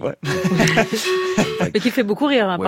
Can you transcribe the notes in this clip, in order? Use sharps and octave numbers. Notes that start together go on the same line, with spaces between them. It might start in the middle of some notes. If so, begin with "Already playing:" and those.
F#4
F#4
F#4
A4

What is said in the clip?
Ouais. Et qui fait beaucoup rire, Ouais.